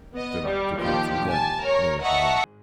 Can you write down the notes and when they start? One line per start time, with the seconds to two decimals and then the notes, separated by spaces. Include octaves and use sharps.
0.14 B3 D#5
0.44 G3
0.80 A#2 D#3 F3 G4
1.28 G#5 A5
1.62 A#4 C#5
2.01 D#5 E5 F#5 A5 A#5 C#6